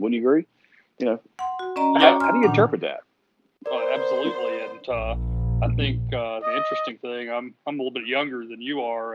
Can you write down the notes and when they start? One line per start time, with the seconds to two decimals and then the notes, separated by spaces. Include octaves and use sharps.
1.39 F#5 C6
1.59 F#4
1.76 C#4 D5 D#5 A#5
2.00 F#4 C#5 D5 A#5 C#6 D6
2.20 G#5 A#5 C6 F6
2.43 A#2 D#3 D4 F#5
3.66 B3 A#4 C5 D5
4.93 A#1
6.42 D#5